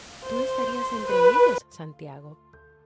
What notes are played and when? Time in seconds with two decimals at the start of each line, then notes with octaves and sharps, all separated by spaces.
0.24 C5
1.06 B4